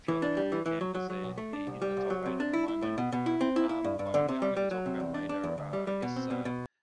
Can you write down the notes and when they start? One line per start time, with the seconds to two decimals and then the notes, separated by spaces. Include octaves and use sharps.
0.08 E3
0.22 D4
0.37 G3
0.52 E3
0.66 E3
0.81 F#3
0.95 F#3
1.10 F#3
1.24 B1
1.38 A3
1.53 D4
1.67 C2
1.82 G3
1.97 C2
2.10 F#3
2.26 C3
2.40 D4
2.54 E4
2.68 E4
2.82 A2
2.98 B2
3.12 B2
3.26 E4
3.41 C4
3.56 E4
3.69 E4
3.84 G2
3.99 G2
4.14 D3
4.28 C3
4.42 G3
4.57 G3
4.71 F#3
4.86 C3
5.00 E2
5.14 D4
5.29 D4
5.44 E2
5.58 D2
5.73 G3
5.87 G3
6.02 B2
6.16 C4
6.30 B2
6.45 B2